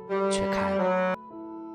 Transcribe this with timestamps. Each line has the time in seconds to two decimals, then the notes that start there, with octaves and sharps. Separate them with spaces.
0.08 G3
0.78 F#3